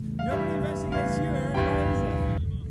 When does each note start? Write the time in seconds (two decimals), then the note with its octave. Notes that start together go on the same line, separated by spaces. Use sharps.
0.19 F5
0.30 G2 E3 G3 E5
0.92 G2 E3 G3 F5
1.54 G2 E3 G3 G5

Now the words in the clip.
Nobody investigates you, Eric. Why is that?